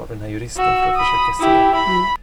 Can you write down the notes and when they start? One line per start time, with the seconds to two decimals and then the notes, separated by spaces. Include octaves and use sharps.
0.56 F#4 E6
0.95 B5 D#6
1.39 E4 G4
1.75 B5